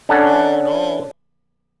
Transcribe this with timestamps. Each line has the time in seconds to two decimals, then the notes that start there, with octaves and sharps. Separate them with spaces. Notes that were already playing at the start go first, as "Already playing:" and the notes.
0.09 C#4 D4 A4 F#5